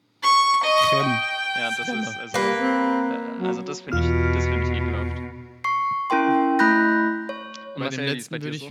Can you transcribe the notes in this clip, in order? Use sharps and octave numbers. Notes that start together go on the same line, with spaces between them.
C#6
D#5 C#6
G5
G3 A#3 B4
C4
F#3
E2 B2 F4 F6
C#6 C7
C#4 E4 A#4 G5 C6
A3 E4 B5 F#6 G6 A#6
C#5